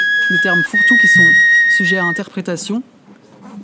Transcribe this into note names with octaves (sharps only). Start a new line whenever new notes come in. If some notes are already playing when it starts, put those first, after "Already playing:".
Already playing: G#6
A#6